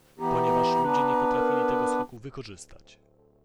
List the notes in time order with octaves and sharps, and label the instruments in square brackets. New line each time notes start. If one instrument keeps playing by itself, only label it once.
[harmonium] E3 B3 G4 [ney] A#5
[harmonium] B3 D4 B4
[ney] A#4